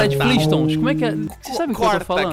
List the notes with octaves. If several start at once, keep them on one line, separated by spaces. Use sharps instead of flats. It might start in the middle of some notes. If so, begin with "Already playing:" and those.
Already playing: C#3
D#3